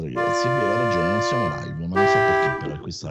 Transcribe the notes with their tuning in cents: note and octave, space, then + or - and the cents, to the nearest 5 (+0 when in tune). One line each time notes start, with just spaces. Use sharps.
F4 +0 D5 +5
E4 +0 G4 +0